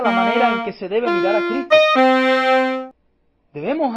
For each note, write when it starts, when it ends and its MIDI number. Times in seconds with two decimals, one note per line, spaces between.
0.05 0.67 58
1.06 1.60 65
1.71 1.95 75
1.96 2.86 60